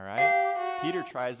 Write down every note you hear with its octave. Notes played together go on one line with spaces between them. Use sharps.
G4 F5
F#4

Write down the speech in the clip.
right? Peter tries